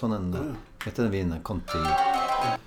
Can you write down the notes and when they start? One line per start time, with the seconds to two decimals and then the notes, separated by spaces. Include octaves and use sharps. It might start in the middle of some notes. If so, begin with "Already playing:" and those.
1.68 D5 E6 F6
1.85 G4 C#5
1.98 C#4 F#4
2.14 C4 D#5 E5
2.28 B4 G5
2.41 C#4 G4 C#5 D#5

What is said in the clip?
sånn en Ja, heter den vinen? Conti Ja.